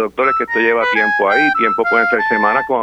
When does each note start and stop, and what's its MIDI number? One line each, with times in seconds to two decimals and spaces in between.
0.22 0.40 88
0.50 0.72 82
0.81 0.96 71
0.96 1.20 80
1.30 1.52 79
1.55 1.75 88
1.85 2.14 77
2.19 2.64 81